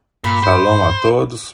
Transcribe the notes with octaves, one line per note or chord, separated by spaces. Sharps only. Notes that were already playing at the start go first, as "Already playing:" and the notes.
G2 A#2 B5
C5